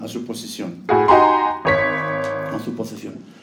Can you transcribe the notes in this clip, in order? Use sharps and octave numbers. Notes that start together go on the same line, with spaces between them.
A2 F#4 G#4
D#4 F#4 G4 G#5 A#5 C6
G#1 C#5 B6